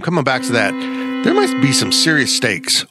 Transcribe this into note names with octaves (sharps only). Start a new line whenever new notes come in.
C4 B4